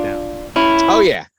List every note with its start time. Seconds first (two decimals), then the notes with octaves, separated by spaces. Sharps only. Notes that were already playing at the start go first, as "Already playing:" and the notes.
Already playing: D4 F4
0.56 C#4 E4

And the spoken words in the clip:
Down. Oh yeah,